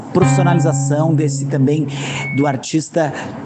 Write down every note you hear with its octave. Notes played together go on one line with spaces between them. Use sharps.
C#3 C4
C#7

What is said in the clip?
profissionalização, desse também do artista